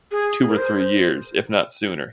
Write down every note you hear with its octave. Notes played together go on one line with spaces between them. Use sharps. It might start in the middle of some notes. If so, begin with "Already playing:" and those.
G#4
A#4
C5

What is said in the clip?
two or three years, if not sooner.